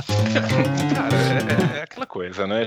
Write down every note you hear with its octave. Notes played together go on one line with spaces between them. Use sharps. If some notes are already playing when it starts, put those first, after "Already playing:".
G#2
A2
C3
C#3
D3
C#3
C3
A2
A#2
B2